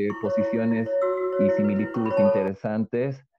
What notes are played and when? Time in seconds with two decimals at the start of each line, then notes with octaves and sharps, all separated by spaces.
0.10 E4 C#6
0.25 C#5
0.41 E4
0.56 E4
0.71 E4
0.86 C#5
1.02 F#4 E6
1.17 F#4
1.33 C#5
1.49 E4
1.64 B4
1.79 E4
1.94 C#4 C#6
2.06 B5
2.11 C#5
2.17 A5
2.25 A4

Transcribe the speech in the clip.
posiciones y similitudes interesantes